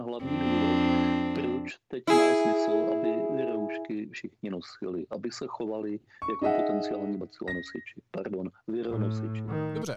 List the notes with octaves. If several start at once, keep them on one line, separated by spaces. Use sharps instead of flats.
F2 C4 D4
E4 G#4
C#6
D#4 G#4 D#5 E5 F#5
A#6
A2
D#3